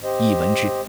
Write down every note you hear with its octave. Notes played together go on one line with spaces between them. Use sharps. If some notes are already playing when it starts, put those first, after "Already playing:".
G4 C5 D#5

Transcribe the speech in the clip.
艺文志